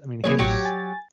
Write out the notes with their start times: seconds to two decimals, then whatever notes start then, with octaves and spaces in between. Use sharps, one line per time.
0.24 E3 F#3 A#3 G#4 C#5
0.38 A1 A2 F#3 G4 C#5
0.65 G#5 A6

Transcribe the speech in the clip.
I mean, he's